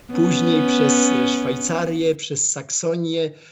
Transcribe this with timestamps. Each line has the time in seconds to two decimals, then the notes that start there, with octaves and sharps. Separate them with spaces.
0.13 B3 C#4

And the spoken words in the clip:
Później przez Szwajcarię, przez Saksonię